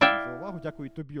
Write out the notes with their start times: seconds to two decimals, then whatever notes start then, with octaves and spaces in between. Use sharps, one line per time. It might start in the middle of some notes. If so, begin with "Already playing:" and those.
0.01 E4 D5 E5 F5 G5